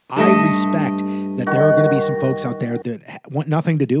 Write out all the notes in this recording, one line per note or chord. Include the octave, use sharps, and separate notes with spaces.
G2 A3 D#5
D#3 F#4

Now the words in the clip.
I respect that there are going to be some folks out there that want nothing to do